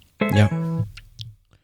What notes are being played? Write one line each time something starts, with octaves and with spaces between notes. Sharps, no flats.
G#3 A4 C5 E5
C#5 G#5
E3